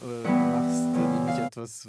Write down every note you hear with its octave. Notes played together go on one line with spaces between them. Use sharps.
G2 E3 G3 B3 F#5
E2 C#3 E3 G3
F5